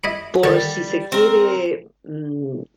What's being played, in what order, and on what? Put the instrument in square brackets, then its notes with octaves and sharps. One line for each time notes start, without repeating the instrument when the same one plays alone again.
[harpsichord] E4 D#5 B5
[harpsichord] D3 D#3 [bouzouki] G3
[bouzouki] C4 A#4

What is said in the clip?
por si se quiere, mm,